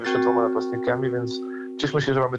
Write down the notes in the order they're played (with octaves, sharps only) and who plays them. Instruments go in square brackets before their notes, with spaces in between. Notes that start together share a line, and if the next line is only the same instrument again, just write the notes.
[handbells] C4 F#4 A#4 A6